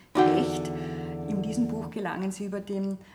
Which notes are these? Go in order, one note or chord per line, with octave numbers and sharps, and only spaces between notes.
E2 D3 D#4 F#4 F#5 G5